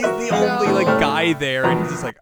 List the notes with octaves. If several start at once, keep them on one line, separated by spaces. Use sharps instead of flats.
F#4 A#4 E5 F#6
F2 G#3 F5 F#5
A2 D3 A3
A2 G3 A3 A4 G5 F6
A#1 E2 F3 F#4 B4 A#5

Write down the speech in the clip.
he's the only like guy there, and he's just like,